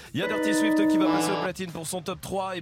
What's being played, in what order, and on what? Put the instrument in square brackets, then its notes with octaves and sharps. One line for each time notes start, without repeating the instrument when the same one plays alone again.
[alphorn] D#4 [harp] B4 [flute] D5
[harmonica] D3 E3 [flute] B5